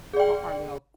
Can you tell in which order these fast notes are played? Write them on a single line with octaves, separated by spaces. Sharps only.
G#4 D5 G5